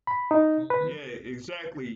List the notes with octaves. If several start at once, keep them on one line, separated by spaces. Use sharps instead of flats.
B5
D#4
B4